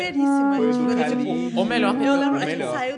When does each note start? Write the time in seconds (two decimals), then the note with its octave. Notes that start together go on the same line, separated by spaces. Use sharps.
0.13 C#4
0.59 B3
1.05 B3
1.27 B3
1.51 A#3
1.74 B3
1.97 C#4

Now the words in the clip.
primeiríssimo. Foi a o gente do ficou tipo, ou melhor, Eu lembro, o a gente saiu